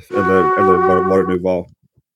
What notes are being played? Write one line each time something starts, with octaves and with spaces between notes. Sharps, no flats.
F#4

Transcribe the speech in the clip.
Eller, eller vad, vad det nu var.